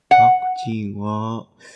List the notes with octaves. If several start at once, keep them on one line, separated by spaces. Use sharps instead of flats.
F#5